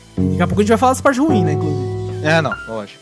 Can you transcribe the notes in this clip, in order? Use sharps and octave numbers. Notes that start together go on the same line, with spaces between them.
F#2
G#2 E3 F#4
F6